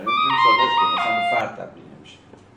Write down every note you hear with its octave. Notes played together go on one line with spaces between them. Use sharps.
D6
D#6
A#5
C6
A#5
D#6
F5